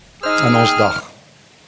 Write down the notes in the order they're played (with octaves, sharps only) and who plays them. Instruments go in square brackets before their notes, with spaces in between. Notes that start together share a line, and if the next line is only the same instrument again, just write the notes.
[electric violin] D#4 E6 [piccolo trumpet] G#4 [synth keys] C5 D#5 [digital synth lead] F6
[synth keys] G5